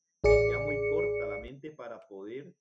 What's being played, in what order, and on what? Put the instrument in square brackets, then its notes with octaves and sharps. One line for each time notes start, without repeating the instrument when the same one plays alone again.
[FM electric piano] A1 G#4 D5 C#7